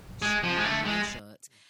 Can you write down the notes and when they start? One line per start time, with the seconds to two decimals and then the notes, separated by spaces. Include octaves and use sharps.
0.22 G#3
0.44 F3
0.57 G#3
0.64 A3
0.85 G#3